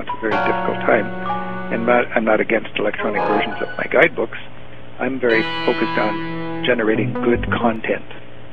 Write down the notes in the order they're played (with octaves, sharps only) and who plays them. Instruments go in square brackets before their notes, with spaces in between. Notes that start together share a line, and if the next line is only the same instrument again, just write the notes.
[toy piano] B5
[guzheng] A#2 A#3 G5 [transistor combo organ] F#3 [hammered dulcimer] C#5 F#5 [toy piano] A5
[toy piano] G#5 D6
[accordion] G#3
B2 D3 F3 A#3 B3 G#5
F#6
[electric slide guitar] E3 B4
[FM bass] B2
B3
G1
G2
A#3